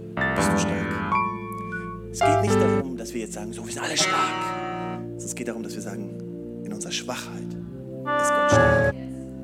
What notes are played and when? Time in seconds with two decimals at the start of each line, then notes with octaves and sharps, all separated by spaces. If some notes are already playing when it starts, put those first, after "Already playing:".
0.17 C2 A6
0.38 E2 G2 F3 G3 G#3
1.12 A5 B5 C#6 D7
1.72 F#6
2.21 G#2 G4 E5 F5 G#5
2.47 G3 B3 G#4 A4
3.98 D#3 F#3
8.07 D4 D5
8.51 D#1 E2 C#5